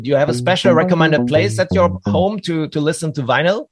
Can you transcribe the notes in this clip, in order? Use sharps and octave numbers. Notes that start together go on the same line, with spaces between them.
B2
B2
F#3
E3
B2
A2
F#2
G#2
F#2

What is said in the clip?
Do you have a special recommended place at your home to to listen to vinyl?